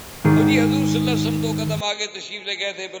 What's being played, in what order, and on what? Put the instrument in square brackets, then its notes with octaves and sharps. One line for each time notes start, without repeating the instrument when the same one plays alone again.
[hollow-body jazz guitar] G#2 D#3 G#4